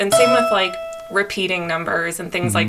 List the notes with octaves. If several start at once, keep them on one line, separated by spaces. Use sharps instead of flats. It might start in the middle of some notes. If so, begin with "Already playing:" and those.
E5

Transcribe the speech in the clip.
And same with like repeating numbers and things Mm-hmm.